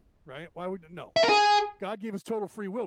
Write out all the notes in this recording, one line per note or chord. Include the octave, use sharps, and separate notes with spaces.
E5
A#4
G#4